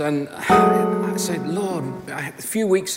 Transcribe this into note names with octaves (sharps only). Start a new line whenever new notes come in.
F#3 G#3 A3 F#5 D#6